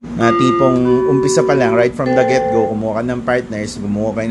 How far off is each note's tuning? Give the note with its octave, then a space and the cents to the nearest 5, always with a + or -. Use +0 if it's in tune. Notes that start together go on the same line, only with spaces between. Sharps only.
F4 -20 A5 -10 D#6 -40
F#4 +35 B5 +0
A4 +0 C5 -35 G5 +0